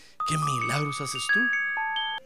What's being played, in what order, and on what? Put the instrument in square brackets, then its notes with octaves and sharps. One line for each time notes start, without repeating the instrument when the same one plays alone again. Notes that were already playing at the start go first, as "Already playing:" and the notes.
[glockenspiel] D#6
D6
C#7
F7
G#6
C#7
A5
G7